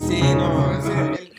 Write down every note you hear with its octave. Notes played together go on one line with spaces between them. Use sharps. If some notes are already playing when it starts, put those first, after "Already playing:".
Already playing: E1 D#4
E4
C#3
D#4
C#3 C#4
E4
C#3 D#4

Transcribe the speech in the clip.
Sí, no. Eso- o sea, el,